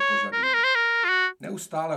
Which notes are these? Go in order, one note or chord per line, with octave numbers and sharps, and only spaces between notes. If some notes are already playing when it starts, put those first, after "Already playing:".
Already playing: C#5
A#4
C5
A#4
C5
A#4
F4
F#4